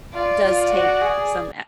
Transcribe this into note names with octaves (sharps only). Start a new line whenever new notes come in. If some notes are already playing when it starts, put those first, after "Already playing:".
F4 D5
F4
F#4
G#4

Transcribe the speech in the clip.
does take some